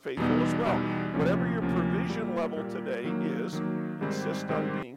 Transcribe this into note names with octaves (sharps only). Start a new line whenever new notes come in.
E2 B2 G3 B3 D#4
E2 B2 G3 B3 D#4
D2 C3 F3 A#3 C#4
D2 C3 F3 A#3 C#4
A#2 G3 A#3
A#2 G3 A#3
D#3 F#3 A#3
D#3 F#3 A#3
G#2 D#3 G3 C4
G#2 D#3 G3 C4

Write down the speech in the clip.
faithful as well. Whatever your provision level today is, insist on being